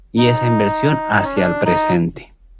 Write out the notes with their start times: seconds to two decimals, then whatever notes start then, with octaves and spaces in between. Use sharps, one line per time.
0.18 D#4
1.23 C#4
1.36 D4
1.65 D#4